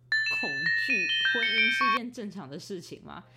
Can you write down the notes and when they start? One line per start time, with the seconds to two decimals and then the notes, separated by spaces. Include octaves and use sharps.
0.12 A6
0.26 E7
0.66 A#6
0.90 D#7
1.09 G7
1.25 G6
1.43 C#7
1.58 D7
1.81 C#6